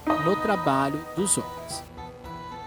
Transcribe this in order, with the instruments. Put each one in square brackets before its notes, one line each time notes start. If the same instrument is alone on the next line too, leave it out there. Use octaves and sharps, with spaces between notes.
[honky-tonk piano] D#4 D#5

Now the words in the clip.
no trabalho dos homens.